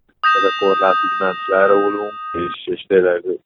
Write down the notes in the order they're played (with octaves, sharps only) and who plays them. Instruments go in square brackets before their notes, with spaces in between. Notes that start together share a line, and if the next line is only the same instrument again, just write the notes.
[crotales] D#6 G6 A#6 E7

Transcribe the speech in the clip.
ez a korlát így ment le rólunk, és, és tényleg